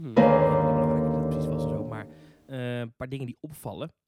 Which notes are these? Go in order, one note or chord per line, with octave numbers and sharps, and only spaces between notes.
D#2 D3 A#3 C#4 A#4 B4